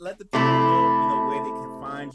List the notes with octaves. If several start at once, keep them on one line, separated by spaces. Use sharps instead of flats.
C3 A3 E4